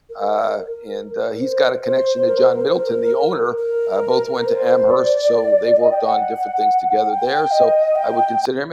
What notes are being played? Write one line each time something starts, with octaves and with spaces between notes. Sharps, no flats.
A#4
C5
C5
A#4
C5
A#4
C5
C5
A#4
A#4
C5
D5
D#5
G5
F#5
G5
D#5
G5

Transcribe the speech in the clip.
Uh, and uh, he's got a connection to John Middleton, the owner. Uh, both went to Amherst, so they've worked on different things together there. So I would consider him.